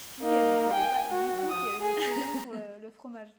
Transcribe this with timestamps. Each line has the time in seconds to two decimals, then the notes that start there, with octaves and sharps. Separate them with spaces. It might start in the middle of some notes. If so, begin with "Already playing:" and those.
0.23 A#3 D#4
0.73 G5 G#5
1.11 F#4
1.50 D#6
1.81 G#4 G#5
2.12 A#5